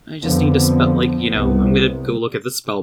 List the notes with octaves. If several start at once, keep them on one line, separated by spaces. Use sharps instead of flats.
F2 D3 F3 B3
C2 C3 B3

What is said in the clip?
I just need to spell like you know I'm gonna go look at the spell